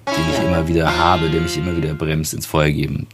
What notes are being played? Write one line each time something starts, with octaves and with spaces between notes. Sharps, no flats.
C#4 E4
F3 F4